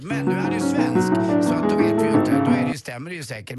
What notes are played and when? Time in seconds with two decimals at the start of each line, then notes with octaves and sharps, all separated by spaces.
0.10 C#2
0.27 F#3
0.44 G#2
0.61 C#4
0.77 B1
0.95 F#3
1.12 A2
1.29 D4
1.46 E2
1.63 G#3
1.79 A2
1.97 A3
2.14 G#1
2.31 C#3
2.47 B2